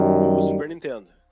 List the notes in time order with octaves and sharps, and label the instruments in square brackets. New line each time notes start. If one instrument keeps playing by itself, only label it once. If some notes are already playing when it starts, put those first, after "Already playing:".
Already playing: [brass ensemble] F#2 D#3 G3